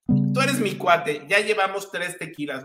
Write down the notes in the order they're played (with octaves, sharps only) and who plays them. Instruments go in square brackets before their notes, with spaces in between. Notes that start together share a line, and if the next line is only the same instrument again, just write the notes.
[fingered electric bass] C#3 G3 B3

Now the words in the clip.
tú eres mi cuate, ya llevamos tres tequilas.